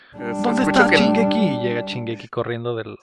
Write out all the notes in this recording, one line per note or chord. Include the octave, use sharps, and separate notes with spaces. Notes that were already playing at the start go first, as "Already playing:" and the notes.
G3 D4